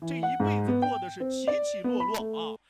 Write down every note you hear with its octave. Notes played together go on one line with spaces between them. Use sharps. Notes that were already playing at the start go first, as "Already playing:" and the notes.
E3
F#5
G#2
B3
G5
C4
D5
B3
B5
A3